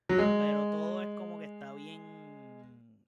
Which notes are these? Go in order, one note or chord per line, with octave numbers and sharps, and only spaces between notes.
F#3
G#3